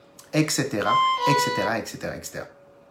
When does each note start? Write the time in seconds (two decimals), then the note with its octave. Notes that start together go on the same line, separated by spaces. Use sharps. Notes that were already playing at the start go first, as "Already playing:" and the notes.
0.85 C6
1.19 B4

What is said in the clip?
etc., etc., etc., etc.